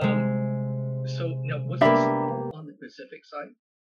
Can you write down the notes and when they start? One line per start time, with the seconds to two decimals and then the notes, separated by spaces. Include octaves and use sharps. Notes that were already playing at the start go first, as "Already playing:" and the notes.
0.01 C3 G#3
1.81 A#3 B3 D4 G4 E5 B5